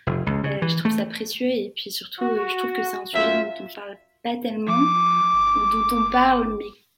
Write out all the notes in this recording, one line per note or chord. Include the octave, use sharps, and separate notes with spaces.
F1
C#2
C#3
E3
A3
F#4
F#2 F4 E5
F3 D6
G1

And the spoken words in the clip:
euh, je trouve ça précieux. Et puis surtout, euh, je trouve que c'est un sujet dont on parle pas tellement, ou dont on parle, mais